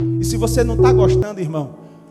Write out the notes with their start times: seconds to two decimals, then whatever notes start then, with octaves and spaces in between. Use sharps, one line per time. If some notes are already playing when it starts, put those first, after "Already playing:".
Already playing: B2 E4
0.19 B1
0.49 B1
0.78 B2 F#4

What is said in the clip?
E se você não está gostando, irmão,